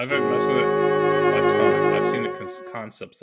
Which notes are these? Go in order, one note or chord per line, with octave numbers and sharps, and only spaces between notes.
G#1 F#4 G#4 C#5